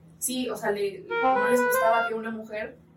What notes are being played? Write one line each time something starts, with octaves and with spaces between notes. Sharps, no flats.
A#4
C4
B4
B4
C5
F5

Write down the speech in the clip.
sí, o sea, le- no les gustaba que una mujer